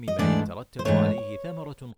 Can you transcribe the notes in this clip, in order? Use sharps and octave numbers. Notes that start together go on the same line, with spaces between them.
D#5
G#2 E3 A3 D4 D5
C5
G#2 E3 A3 D4 C#5